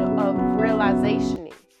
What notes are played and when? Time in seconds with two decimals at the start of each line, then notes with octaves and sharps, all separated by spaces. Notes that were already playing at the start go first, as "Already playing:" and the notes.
Already playing: C#3 F#3 B3 E5
0.12 C#3
0.35 F#3 B3
0.58 C#3 E5
0.81 F#3 B3
1.04 C#3